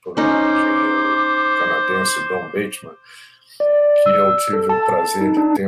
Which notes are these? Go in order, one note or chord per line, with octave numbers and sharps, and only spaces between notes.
C#4 D#4 C5 D6
D5
E6
A4
A5
D#4
D4